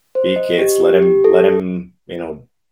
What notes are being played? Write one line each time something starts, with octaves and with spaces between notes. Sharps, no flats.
C5
D#5
G4
G4
G4
A4